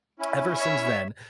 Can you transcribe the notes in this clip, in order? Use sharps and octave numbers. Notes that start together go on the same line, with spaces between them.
C#4 E4
C#5 E5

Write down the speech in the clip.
Ever since then,